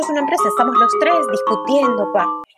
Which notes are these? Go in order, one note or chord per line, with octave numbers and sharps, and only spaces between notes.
F4 A#5 C6
F4 A5 B5
G#4 C#6 D#6
G#4 D6 E6
F4 C#6 D#6
G#4
C5 C6 D6
C5
D#4 B5 C#6
D#4
B4 B5 C#6
D#4
D#4 C6 D6